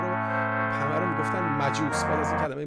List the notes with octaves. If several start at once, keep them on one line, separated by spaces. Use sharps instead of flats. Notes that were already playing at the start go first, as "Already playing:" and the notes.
Already playing: A2 A3 C#4
C5
F2 D#3 F#3 A#3 A#4